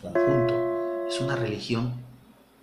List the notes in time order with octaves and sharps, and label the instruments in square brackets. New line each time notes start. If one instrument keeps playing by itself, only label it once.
[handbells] F4 C#5 E5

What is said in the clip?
conjunto es una religión